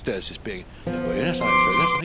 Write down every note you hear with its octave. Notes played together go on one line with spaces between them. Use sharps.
F3 B3
C6 D6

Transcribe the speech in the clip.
ställde sig i spegeln. Jag började nästan, jag föll nästan